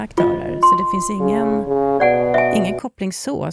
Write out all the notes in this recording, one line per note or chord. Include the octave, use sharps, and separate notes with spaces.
F4 D#5
C6
C#3
C#3
B2 D5 F#5 G#5
E5 G#5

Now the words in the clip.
aktörer. Så det finns ingen, ingen koppling så.